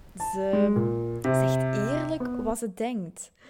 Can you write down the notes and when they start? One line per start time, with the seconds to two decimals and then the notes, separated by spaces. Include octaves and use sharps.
0.20 A5
0.53 G#3
0.76 A#2
1.24 C3
2.20 B3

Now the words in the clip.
Ze zegt eerlijk wat ze denkt.